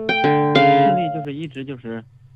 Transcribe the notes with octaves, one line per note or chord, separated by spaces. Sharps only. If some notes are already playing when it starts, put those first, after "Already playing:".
Already playing: A3
G5
D3
C#3 F5